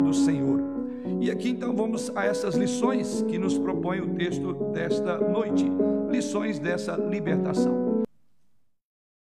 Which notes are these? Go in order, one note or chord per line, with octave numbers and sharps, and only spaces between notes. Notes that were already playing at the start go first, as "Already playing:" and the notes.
Already playing: F#2
C#4
C#4
B3
F#3
G#3
B3
B4
B4
B3
G#3
A3
F#2
E2
F#3
C#3
G#3
G#3
G#3
F#2
G#3
D4
D4
G#3
G#3
F#3
B3
A3